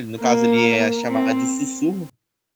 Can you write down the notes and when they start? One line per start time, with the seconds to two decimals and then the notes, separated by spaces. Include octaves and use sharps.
0.21 A#3
1.09 C4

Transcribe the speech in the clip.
No caso, ele é chamado de sussurro,